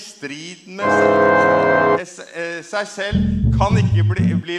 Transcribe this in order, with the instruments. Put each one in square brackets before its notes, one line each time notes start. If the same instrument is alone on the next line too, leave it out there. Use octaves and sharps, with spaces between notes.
[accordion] E2 G#2 C#3 E3 C5
[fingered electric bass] E1 G3 A3
C#2 A#2 G3 A3
G#2 B2 F3 F#3
G#2
G#2 F3 F#3 A#3